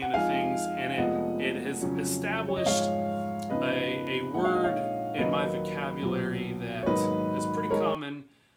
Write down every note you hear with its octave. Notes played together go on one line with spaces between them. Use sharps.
F#5
F2 F3 G#3 D#4 F5 G#5
F1 F2 F3 G#3 B3 D#5 F#5
F2 C#3 F#3 C#4
C#5
D#5
G#2 F3 G#3 C#5 F5
F2 C#3 F3 B3 D#4 B4 D#5
A#1 A#2 G#3 D#4 F#5
F5
D#5
C#5 F5
D#2 D#3 F#3 A#3 D#4 B4 D#5
B1 A#2 F#3 B3
C#5
G#2 D#3 F#3 A#3 D#4 B4 D#5
D#3 G#3 A#4 C#5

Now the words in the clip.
into things, and it it has established a, a word in my vocabulary that is pretty common